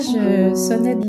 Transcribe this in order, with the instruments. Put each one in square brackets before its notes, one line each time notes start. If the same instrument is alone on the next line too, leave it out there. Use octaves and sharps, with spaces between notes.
[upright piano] B3
F#3
F#3